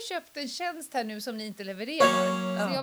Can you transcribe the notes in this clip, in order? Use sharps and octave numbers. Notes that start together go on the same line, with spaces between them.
F#3 A#3 C#4 C#5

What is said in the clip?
köpt en tjänst här nu som ni inte levererar. Så jag